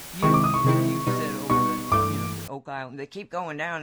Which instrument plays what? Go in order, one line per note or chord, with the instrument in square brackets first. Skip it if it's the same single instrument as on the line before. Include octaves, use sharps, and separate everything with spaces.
[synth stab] C3 D#3 G#3 C4 E4 [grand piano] C#6
[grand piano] D6
D#6
C#6
[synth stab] C3 D#3 G#3 C4 E4
B2 G3 B3 D#4
[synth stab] B2 G3 B3 D#4 [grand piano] C#6
[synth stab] G2 E3 A3 [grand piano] D6